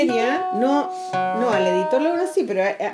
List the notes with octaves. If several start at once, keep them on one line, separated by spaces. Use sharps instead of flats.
F#4
F#3
D#4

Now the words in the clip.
feria no no al editor lo conocí, pero eh,